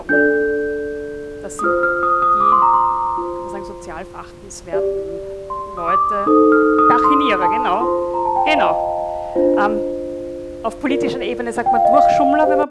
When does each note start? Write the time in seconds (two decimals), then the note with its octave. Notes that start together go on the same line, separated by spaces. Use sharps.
0.09 D4 A4 D5 G6
1.59 D#6
1.64 F4 C5 F6
1.83 F6
2.03 D#6
2.22 D#6
2.40 D6
2.52 C6
2.62 A#5
2.74 C6
3.18 F4 C5
4.73 G4 D5
5.50 C6
5.77 D#6
5.88 D6
6.26 D#4 A4 C5 D#6
6.52 F6
6.79 D#6
7.04 C6
7.42 A5
7.81 F4 C5 C6
8.14 A#5
8.25 A5
8.36 G5
8.47 F5
8.57 D#5
9.36 D4 F4 C5
10.89 F4 A#4 D5
11.66 G5
11.76 F5
11.85 D#5
11.94 F5
12.43 G4 C5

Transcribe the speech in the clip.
unten. Das sind die, kann man sagen, sozial verachtenswerten Leute, Dachinierer, genau. Genau. Ähm, auf politischer Ebene sagt man Durchschummler, wenn man